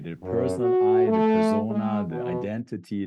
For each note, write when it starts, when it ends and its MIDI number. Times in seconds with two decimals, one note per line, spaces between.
0.23 0.56 42
0.58 1.03 66
1.08 1.60 57
1.69 2.01 56
2.11 2.41 47